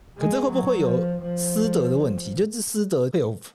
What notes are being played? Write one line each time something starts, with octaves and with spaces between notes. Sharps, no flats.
G#3
F#3
F3
F3